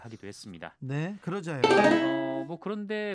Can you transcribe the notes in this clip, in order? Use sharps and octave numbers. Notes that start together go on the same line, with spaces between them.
A4
G4
G#3
D#4
E4